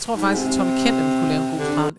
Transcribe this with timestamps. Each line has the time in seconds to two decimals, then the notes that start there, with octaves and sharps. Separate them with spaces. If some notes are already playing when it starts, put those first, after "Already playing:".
0.14 G#2
0.34 C3
1.58 D3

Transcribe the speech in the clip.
tror faktisk, at Tommy Kenter ville kunne lave en god strand,